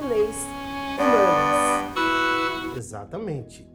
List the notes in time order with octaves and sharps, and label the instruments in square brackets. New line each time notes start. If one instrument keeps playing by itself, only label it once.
[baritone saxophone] C#4
[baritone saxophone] G2 [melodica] B3 [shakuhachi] D5
[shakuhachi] E4 [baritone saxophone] F#4 [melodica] B4 E6